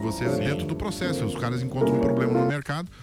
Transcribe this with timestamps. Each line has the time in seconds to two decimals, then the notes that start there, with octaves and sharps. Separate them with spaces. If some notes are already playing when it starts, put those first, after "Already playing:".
Already playing: G2 F3 C#4 E4 A#5
0.25 G2 F3 A3 D4 C#5
1.03 F2 D3 F3 A#3
1.81 A#2 G3 C#4 E4 A#4
2.01 C#5
2.21 A4
2.35 F4